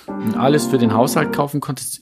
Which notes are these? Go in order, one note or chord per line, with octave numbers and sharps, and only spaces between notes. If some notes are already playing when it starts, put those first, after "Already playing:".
G3 D4
A#3
F4
C3
C3 A4
G3
A#4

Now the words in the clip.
und alles für den Haushalt kaufen konntest?